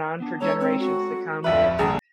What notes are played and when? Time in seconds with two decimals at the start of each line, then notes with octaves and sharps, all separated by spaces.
0.20 B3 D4
0.41 G#3 A4 C#5 A#5
0.61 C4
0.80 F#4
1.44 D1 F2 F4 B4 D5 E5 B5
1.79 A#1 G2 D3 G#4 A#5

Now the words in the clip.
on for generations to come if